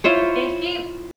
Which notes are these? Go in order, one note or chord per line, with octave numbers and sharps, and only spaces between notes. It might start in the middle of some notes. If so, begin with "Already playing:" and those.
E4 F4 C5 C#5